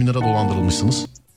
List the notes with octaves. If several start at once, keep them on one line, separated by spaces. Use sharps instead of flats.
D#3 F#5 A5
A#3
G2
G2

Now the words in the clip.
bin lira dolandırılmışsınız.